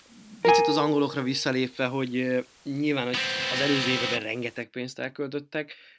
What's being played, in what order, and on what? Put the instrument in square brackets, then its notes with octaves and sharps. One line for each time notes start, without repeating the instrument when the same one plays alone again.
[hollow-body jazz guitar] A#4 G#5
[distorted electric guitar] B3 C4